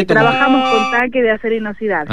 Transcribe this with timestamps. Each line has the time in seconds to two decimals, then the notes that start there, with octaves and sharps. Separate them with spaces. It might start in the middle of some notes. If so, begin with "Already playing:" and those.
0.20 C4
0.64 D6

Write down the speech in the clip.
Eh, trabajamos con tanque de acero inoxidable.